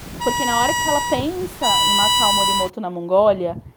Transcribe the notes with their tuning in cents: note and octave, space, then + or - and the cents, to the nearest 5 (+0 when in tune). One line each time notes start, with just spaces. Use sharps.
B5 -40
B5 -5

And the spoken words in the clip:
Porque na hora que ela pensa em matar o Morimoto na Mongólia,